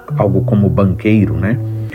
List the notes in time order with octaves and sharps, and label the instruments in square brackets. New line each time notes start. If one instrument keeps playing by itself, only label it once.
[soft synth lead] D3
A2
B2
A2
A2